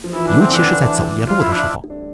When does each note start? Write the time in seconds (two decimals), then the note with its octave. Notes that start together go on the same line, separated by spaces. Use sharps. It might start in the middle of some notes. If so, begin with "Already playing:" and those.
0.04 F3
0.13 E3 E4
0.26 E3 D4
0.32 D3
0.40 C4
0.51 E3
0.54 D3 D4
0.68 E3
1.27 F3 F4
1.41 E4
1.53 D4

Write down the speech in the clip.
尤其是在走夜路的时候，